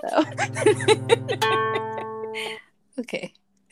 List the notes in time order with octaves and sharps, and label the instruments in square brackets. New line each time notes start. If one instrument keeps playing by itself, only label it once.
[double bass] A2 C3
[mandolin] A3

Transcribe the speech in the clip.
though. okay.